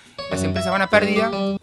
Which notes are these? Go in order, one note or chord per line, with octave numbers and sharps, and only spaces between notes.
C#5
F#2
E5
B5
G2
G4
G3